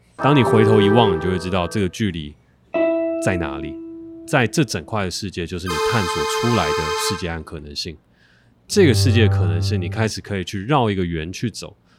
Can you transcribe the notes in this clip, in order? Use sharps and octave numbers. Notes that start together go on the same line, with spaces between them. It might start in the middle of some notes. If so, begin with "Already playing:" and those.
E3 D#4 A4
G4
E4 E5
A4 C6 D#6 G6
G2